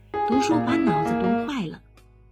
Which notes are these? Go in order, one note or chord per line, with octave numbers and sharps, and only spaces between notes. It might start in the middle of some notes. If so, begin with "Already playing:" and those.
G#4
G#4
A#2
E4
G#4
A#3
A#3